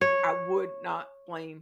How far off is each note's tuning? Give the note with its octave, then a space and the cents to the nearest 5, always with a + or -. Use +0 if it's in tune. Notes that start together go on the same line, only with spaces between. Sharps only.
C#5 -10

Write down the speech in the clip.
I would not blame